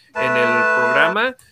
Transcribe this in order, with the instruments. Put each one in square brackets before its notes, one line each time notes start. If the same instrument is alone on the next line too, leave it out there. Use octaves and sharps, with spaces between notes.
[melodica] A3 B4 A5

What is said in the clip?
en el programa.